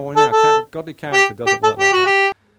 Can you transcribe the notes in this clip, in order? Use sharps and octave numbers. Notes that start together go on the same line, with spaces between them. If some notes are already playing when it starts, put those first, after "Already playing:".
A4
A4
G4
G4
A4
G4
F#4
G4